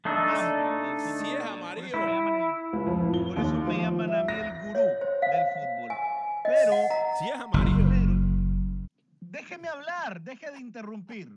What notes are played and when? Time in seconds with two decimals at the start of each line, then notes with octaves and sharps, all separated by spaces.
0.05 A3 D4 D#4 A4
1.94 E4
2.73 C#2
2.87 F2
3.01 A2
3.14 G7
3.37 D#2
3.67 F3
4.08 E5
4.28 A#6
4.75 C#5
5.01 C5
5.22 F5
5.90 G#5
6.45 D#5
6.72 F#5
6.90 A#5
7.54 F#1